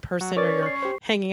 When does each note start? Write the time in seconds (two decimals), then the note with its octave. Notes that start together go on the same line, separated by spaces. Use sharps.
0.21 F#3
0.37 C#4 A#4 B4 C#5 D5 A6
0.63 C#6 C7
0.83 G4 C5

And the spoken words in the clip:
person or you're hanging